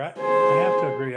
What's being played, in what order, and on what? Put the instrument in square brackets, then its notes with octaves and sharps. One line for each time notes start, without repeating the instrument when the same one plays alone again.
[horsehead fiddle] G#4 C5